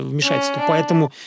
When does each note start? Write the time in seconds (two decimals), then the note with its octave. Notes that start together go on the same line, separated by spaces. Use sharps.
0.23 C#4
0.58 D4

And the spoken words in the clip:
вмешательства. Поэтому